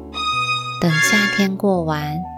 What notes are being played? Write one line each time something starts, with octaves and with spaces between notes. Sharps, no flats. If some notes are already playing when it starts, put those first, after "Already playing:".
D#6
C#6 F6 G#6 A6 C7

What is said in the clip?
等夏天过完，